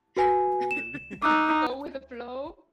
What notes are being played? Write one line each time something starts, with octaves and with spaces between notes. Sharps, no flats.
F#4 B4 G#5
E7
D#4 D6 E6 F#6